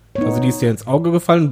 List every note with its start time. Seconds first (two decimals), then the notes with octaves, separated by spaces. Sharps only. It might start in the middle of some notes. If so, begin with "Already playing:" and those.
0.15 C#5
0.18 B3
0.21 D#4